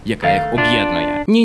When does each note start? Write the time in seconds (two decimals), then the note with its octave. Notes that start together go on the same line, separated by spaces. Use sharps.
0.22 D#3 A3 F5
0.58 D4 F4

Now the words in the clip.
яка їх об'єднує. Ні,